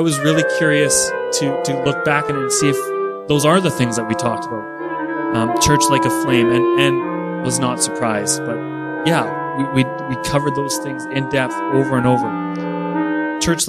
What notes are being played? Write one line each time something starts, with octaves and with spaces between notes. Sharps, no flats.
D#5
D5
C#5
C2 C5
C2
C2 B4
F3
E3 A#4
A4
E3
G#4
E3 G4
G4
G2
D#2 E4
F3
F3
D3
D#2 F4
E4
D#4
E4
D3
F4
D3 E4
D#2
F#2 F4
F#2
F3 D#4
C#3
F#2
C#3
F#2
E3
C#4
D4
D#4
D3 E4
F2
F2
F2
G2 D#4
G2
G2 E4
D#4
G2
C#4
F3 D4
E2
E2 D#4
E2